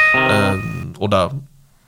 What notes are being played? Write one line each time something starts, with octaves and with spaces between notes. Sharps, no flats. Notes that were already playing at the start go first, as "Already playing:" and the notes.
Already playing: D#5
C3 D#3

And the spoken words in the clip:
ähm, oder